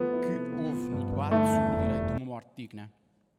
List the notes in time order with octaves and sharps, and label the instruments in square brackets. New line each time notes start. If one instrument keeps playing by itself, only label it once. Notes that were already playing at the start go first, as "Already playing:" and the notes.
Already playing: [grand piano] F3 A3 [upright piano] B3
[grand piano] E4
C3
B3
F3
G2
G2
[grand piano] D3 [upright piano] A3
[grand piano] E2
F1
F1